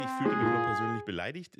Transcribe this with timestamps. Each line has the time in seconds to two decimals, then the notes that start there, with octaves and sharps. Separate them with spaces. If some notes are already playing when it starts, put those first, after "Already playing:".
Already playing: C4
0.25 G#3 G#4
0.42 A#2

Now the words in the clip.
Ich fühlte mich nur persönlich beleidigt.